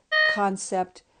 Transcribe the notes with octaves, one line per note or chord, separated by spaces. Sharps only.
D#5